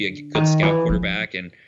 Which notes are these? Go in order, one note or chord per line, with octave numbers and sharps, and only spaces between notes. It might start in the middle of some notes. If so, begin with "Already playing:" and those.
Already playing: D3
D#3
E3
F3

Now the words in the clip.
you a good scout quarterback and